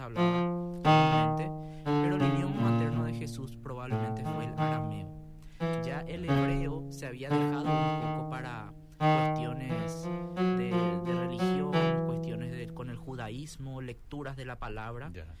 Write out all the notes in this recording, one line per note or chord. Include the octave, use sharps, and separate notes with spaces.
F3
D#3
D3
C#3
A#2
A2
D#3
D#3
E3
C#3
D3
D#3
D#3
E3
F3
F#3
F3
F3
F#3
E3